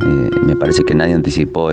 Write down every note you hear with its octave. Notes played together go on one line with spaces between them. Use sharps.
F4
F4
F#4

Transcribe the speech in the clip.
Eh, me parece que nadie anticipó